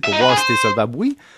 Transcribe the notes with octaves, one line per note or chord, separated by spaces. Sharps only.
E5
D#4
B4
G#4
C5